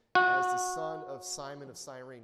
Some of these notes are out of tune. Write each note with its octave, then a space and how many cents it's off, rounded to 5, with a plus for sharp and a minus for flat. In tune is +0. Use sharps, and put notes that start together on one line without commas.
F#4 -25